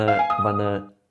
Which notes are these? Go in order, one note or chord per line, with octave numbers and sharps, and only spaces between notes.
F5
G#5
D#6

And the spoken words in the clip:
er, wenn er